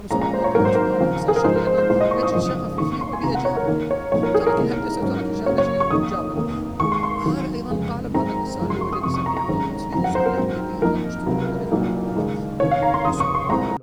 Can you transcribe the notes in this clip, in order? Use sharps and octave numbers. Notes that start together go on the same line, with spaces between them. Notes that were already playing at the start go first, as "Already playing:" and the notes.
A#1 A#2 G#3 C#4 A#5
A#5
C5
C#5
G#1 G#2 F#3 A#3 A#4
C5
A#4
D#2 C#3 F3 C4
G#4
A#4
G#2 F3 G#3 D#4 C5
A#4
C5
C5
C2 A#2 G#3 D#4 C5
D#5
C#6
D#6
G#1 F#2 C#3 F3
F1 D#2 D#3 A#3 C#6
C6
G#5
C#2 C3 D#3 A#5
F#5
C#5
A#4
D#2 D#3 A#3 D#4 A#4
C#5
C2 A#2 F3 A#3 D#4 C#5
A#4
G#4
A#4
C2 C3 D#3 A#3 D#4
G#2 F#3 C#4
F#2 C#3 F#3 A#3 C#5
C#5
C#6
F2 D#3 A#3 D#4 D#6
F1 D#2 D#3 A#3
D#2 D#3 G#3 C#6
C6
C6
F1 D#2 D#3 F#3
F1 F2 C#3 G#3
G#1 F#2 D#3 G#3 C4 A#5
F#1 F#2 C#3 F3 G#3
C6
C#6
D#6
F1 F2 C3 C#6
C#6
A#5
A#5
G#1 F#2 D#3 G#3 C#4
F#1 F2 D#3 F#3 C4 A#5
F#5
C5
A#4
A#1 G#2 F#3 C4
F#2 F3 A#3 D#4 A#4
C#2 C3 F#3
C2 A#2 F#3 A#3 D#4
D#2 C#3 G#3 D#4
F1 D#2 D#3 C#5
F5
A#5
C6
F1 F2 C#3 D#6
C#6
C6
C2 A#2 G#3 C4 A#5